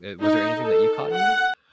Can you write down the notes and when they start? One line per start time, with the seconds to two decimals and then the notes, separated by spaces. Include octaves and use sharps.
0.22 D#4
0.60 A4
1.15 F#5